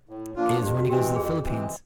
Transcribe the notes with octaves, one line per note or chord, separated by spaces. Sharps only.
A2
F3 A#3 D4 F4
F2 G4
F#4
C3 E3 G#3 C4 G4
F2 G#4
C3 E3 G#3 C4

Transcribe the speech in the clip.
is when he goes to the Philippines.